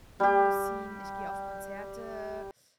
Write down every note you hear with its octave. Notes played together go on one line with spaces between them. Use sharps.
G3 G4